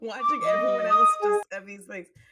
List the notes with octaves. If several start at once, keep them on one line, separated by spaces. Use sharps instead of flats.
D6
D#5
D#6
G#4